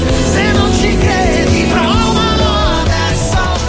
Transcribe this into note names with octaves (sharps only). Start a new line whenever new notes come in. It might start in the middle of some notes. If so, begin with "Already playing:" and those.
Already playing: F2 C5
C#3 F#3 A#3
F2
C#3 F#3 A#3
F2 C#5
C#3 F#3 A#3
F2
C#3 F#3 A#3
F#1 D#5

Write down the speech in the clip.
Se non ci credi, provalo adesso.